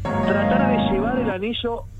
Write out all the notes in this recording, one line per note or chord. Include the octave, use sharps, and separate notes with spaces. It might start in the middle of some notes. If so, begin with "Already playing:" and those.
G#2 D#3 F#3 A#3 C#5
D#5
G#2 D#3 F#3 A#3 F5
A#5
G#5
B2 A#3 C#4
B2 A#3